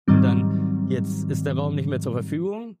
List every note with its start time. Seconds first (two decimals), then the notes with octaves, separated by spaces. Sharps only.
0.08 G#2 D#3 F#3 G3 C4